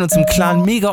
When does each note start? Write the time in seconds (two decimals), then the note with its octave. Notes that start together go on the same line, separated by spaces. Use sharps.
0.12 F#3 D#5
0.35 F#3
0.47 B5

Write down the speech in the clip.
uns im Clan mega